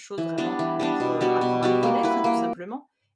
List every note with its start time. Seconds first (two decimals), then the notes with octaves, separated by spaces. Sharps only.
0.18 E3
0.38 G3 B3 D4
0.59 E3
0.79 G3 B3 D4
1.00 B2
1.21 G3 B3 F#4
1.41 B2
1.63 G3 B3 F#4
1.83 A#3
2.03 E4 B4
2.24 A#3